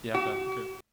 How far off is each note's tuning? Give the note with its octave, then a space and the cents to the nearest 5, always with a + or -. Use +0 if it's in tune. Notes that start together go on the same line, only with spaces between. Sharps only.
F#4 +45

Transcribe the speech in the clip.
ja klar, Okay.